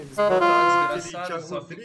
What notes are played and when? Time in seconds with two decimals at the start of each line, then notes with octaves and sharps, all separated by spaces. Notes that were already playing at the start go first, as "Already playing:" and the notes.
0.18 G#3
0.29 F#3
0.41 F4